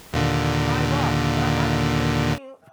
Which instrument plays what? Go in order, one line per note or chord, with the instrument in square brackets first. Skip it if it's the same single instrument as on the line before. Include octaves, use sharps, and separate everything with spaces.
[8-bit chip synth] D#2 A#2 D3